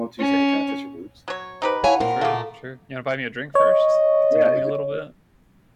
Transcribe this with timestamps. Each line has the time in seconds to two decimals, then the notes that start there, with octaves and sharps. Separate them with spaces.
0.20 C#4
1.28 F#3 C#5
1.62 D#4 G4 B4 C5
1.84 E4 C#5 F5 F#5 G#5 A5
2.00 A#2 C4 A#4
2.21 A3 A#3 A4 F5
3.55 C#5 D#5